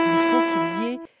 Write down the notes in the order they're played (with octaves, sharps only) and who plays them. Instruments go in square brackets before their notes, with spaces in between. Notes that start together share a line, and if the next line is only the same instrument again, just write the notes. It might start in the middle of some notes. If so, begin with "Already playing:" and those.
Already playing: [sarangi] E4